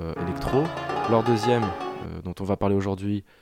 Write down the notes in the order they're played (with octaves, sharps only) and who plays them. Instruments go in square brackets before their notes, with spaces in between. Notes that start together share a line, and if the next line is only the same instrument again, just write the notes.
[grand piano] E2 C#3 E3
[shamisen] F4
E4
E4
F4
[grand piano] F3 A#3 D4 F#4 A4 [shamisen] G4
[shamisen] G#4
G4
G#4
G#4
[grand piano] E3 A3 C#4 [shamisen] G4
[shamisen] F#4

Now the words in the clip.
électro. Leur deuxième, dont on va parler aujourd'hui,